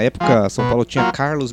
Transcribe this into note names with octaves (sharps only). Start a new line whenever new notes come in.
F3 G#3
B2
F#3 A#3 F4